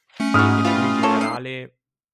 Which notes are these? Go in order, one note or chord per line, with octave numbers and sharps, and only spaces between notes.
A3 C#4 C#7
G#2 E4 F#4 D#6 F6
E3 G3 F4
A#3 A4 C#5
D#4 C7